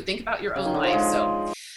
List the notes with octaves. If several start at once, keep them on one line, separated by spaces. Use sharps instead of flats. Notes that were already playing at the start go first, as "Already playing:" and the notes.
C#3
D#3
D3
F3
G#3